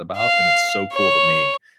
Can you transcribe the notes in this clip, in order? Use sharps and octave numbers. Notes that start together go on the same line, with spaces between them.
F5
C#5